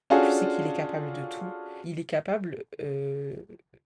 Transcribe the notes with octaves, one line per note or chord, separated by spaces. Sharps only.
C#4 D4 F4 F#4 G#4 A4